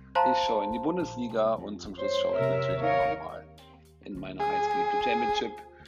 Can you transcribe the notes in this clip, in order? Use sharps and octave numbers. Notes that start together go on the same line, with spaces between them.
C5 F5 A5 A#5 C6
C5 C#5
C3 A#4 E5
D#4 A#4 C#5 F5
G#4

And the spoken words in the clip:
ich schaue in die Bundesliga und zum Schluss schaue ich natürlich auch nochmal in meine heißgeliebte Championship.